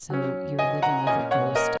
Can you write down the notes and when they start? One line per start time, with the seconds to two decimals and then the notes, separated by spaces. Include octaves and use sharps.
0.10 F#3 C#4
0.59 D#5 G#5
0.82 F#5 A#5
1.07 A#2 A#3 C#4 D#5 G#5
1.31 C#5 F#5
1.55 A#4 D#5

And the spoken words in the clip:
so you're living with a ghost